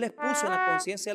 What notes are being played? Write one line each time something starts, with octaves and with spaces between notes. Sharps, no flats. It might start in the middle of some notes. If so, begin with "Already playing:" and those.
D4
F#4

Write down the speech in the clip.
les puso en la conciencia